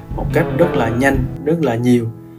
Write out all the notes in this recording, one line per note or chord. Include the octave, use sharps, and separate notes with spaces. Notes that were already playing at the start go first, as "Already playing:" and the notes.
C3
C#3
C3
C#3
C3
D3
C#3
C3
B2
C3